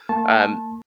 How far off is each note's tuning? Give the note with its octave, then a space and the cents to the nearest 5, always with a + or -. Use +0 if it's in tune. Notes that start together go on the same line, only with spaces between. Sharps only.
A#3 -40 A5 -10 C#6 -45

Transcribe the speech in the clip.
Um,